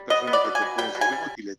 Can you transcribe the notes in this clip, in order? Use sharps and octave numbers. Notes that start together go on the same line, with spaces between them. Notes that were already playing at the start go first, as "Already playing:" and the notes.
Already playing: G3
B3 D#5
B3
D5
B2
G#5
B2
G3 G5
B2
G#5
G3